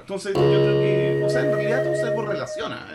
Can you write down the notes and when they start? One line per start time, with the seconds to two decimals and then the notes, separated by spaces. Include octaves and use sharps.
0.35 C#2 D#5